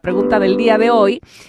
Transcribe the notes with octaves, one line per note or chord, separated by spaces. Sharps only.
B3 D4 G4 B4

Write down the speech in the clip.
pregunta del día de hoy.